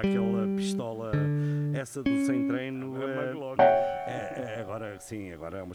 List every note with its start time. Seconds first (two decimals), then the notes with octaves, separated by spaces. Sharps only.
0.04 G3
1.13 D3
2.06 C#4
3.59 C#5 E5 F#5 G5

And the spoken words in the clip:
aquela pistola, essa do sem treino. É, uma Glock. É, é, agora sim, agora é